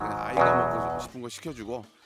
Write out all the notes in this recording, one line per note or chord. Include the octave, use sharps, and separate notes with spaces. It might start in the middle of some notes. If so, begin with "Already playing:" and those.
Already playing: G#2 D#3 F#3
E2 B2 F#3